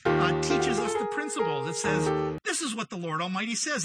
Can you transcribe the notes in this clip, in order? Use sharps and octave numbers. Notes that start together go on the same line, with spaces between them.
D#2 D#3 F4 G4
F4 G4
F#4
G4
G#4
A4
G#4 A#4
G#4 A#4
D#2 D#3 G#4 A#4
G4 A4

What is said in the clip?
uh, teaches us the principle that says, this is what the Lord Almighty says.